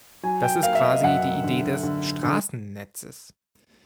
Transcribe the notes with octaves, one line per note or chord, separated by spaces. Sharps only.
F#3 G#5
G5
A#3 F5
E5
D#5
F#2 F#5
D3
D3
D3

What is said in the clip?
Das ist quasi die Idee des Straßennetzes.